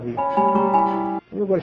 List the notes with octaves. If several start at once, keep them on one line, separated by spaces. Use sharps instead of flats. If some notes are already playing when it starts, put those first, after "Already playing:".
C#4 G#5 B5
G3 G#5 B5
B5
G3 A#5 C#6
E4 G#5 B5
E4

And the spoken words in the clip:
فيه. يقول